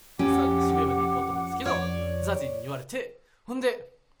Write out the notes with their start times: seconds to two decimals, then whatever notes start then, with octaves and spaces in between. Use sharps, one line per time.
0.19 F2 C#4 G4 F#5 D6
1.65 C#5 D5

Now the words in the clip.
さ渋谷まで行こうと思ってたけどザジーに言われてほんで